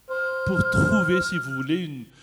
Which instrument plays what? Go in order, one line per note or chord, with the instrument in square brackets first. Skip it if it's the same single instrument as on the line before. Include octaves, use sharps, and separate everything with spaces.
[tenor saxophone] C5 [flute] F6